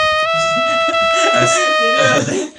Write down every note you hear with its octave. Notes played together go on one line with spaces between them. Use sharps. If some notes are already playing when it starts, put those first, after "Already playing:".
Already playing: D#5
E5
E5
D#5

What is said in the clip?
masih. Jadi masih,